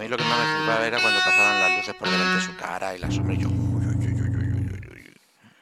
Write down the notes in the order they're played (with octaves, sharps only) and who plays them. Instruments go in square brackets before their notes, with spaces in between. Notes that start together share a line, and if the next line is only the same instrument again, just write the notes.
[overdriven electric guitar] D#3
F#4
F#3
[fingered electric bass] B1 F#2 A#2 D4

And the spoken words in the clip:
mí lo que más me flipaba era cuando pasaban las luces por delante de su cara y la sombra y yo... uy, uy, uy, uy, uy, uy, uy, uy.